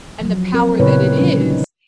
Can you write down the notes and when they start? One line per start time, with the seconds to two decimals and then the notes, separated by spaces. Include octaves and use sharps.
0.21 F3 F#3
0.54 C4 A#4
0.80 A#2 C#3 B3 E4 B4 C#5
1.18 D3 F3 G3 C#4 B4
1.41 D#4